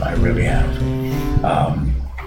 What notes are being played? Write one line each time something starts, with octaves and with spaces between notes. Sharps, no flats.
A#2
C3
C3
D3